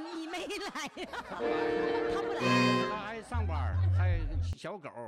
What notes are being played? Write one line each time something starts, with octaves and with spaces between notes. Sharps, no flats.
A#2 D4 D#4 A4
B2 F#3 G#4 C5 D#5
E2
F#2
E1
E2